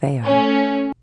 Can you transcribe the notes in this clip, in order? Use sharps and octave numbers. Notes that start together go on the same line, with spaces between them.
A3 C#4